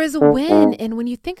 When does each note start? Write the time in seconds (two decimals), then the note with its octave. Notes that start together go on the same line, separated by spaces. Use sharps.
0.21 D3
0.50 G#2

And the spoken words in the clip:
is a win. And when you think